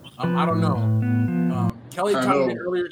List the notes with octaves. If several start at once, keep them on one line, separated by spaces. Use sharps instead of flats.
F3 B4
A2
A2
B3
F3
A2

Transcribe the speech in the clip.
um, I don't know. Um, Kelly chimed in earlier.